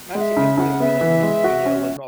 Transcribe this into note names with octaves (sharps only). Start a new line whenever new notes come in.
G#3 E5 F#5
C#3
C#3 F#5
B3 E5
E3
G#3
F#4
C#4